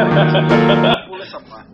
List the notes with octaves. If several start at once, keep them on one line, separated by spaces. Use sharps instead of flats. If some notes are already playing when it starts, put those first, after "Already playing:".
Already playing: D#3 F#3 A#3 F4 A4
D#3
F#3 A#3 F4 A4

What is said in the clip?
Pula essa parte.